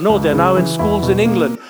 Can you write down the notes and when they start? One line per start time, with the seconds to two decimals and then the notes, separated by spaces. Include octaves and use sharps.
0.09 C#2
0.33 C#3
0.56 E3
0.79 E2 E4
1.03 B2
1.25 A#3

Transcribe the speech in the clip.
no, they're now in schools in England.